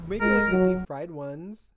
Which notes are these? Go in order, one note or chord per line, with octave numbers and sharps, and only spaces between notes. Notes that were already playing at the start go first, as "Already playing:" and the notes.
G#3 A#4
F#3